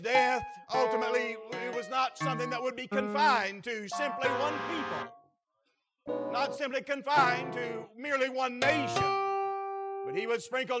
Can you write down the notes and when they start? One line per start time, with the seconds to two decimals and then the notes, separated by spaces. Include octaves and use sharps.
0.15 G#5
0.74 A3
1.52 F#3
1.73 D#5
2.20 D#3
2.92 G#3
3.92 G3 F5 A5 C#6
4.25 A#3 G4 G#4 B4 C5
6.07 B2 G#3 B3 D4 D#4 B4 C#5
7.15 A2 C#3 E3 A3 F4 F#4
8.62 A#2
8.96 G4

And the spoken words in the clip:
death ultimately it was not something that would be confined to simply one people, not simply confined to merely one nation but he would sprinkle